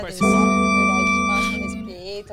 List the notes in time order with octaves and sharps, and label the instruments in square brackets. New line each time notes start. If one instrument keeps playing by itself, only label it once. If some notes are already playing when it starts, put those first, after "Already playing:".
[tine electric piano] D#2 A3 B3 [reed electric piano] G3 [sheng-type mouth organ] D6